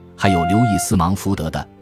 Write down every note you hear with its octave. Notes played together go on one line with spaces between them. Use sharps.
F5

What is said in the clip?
还有刘易斯·芒福德的。